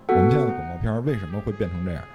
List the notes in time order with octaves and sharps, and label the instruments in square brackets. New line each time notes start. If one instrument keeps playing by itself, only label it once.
[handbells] B3 F#4 A4 F#5